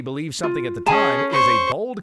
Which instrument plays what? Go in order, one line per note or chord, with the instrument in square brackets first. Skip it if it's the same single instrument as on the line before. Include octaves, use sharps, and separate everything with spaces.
[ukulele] F4
[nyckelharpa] C#4 G#4 [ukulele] G#5 A5
[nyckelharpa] C5 C#6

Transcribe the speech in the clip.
believe something at the time is a bold